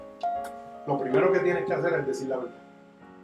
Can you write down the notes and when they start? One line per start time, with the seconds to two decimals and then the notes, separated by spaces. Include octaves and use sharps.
0.23 F5
1.14 G4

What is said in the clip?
Lo primero que tienes que hacer es decir la verdad.